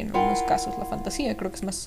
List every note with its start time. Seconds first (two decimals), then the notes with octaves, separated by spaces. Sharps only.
0.14 E4 F4 A#4 E5 F#5 G5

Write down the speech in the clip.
en algunos casos la fantasía. Creo que es más